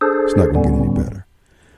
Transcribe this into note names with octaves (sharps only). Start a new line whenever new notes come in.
D4 G#4 A4 C5
A2 D3 G3 B3 C#4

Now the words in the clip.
It's not going to get any better.